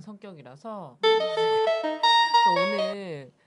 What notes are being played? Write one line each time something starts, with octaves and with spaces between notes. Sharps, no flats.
A4
D#5
A4
E5
D#4
A#5
A#5
C#5
D#5